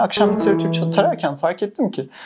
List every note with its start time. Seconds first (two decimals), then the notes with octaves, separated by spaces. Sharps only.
0.17 G#3
0.29 A3
0.40 E3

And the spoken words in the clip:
Akşam literatür tararken fark ettim ki